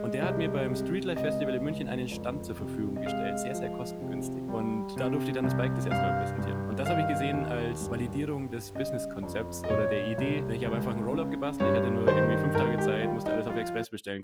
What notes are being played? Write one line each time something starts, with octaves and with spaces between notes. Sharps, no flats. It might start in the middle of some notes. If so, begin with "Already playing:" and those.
Already playing: G#3
C2
C3
C#2 D#5
C#2
F2
C3
D#5
G#3 F5
F3
C3
G3
C3
C2
G2 F5
G2
D#3 F5
D#2
G2
G3
C#3 D#5
F2
D#5
A#2 C#5
C2
C#2
C#3
G2 C#5
D#3 C5
G#2 A#4
G4
G3 F4
D#4
F3 F4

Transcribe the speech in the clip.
Und der hat mir beim Streetlife Festival in München einen Stand zur Verfügung gestellt, sehr, sehr kostengünstig. Und da durfte ich dann das Bike das erste Mal präsentieren. Und das habe ich gesehen als Validierung des Business-Konzepts oder der Idee. Denn ich habe einfach ein Rollup gebastelt. Ich hatte nur irgendwie fünf Tage Zeit, musste alles auf Express bestellen.